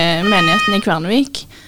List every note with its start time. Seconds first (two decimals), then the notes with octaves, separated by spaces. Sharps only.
0.23 D#5